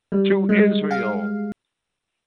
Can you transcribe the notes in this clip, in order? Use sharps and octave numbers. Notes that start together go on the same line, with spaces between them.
G3
G#3
F5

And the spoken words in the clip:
to Israel.